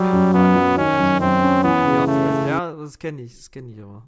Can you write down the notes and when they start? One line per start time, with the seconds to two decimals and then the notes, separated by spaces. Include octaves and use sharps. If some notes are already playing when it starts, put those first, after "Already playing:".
Already playing: F#3 G3
0.12 F#2
0.34 F#2 B3
0.56 F#3
0.77 D#3 C#4
0.99 F#2
1.21 F#2 C4
1.42 C#4
1.64 E3 B3
1.85 C#3
2.07 C#3 A3
2.28 C#3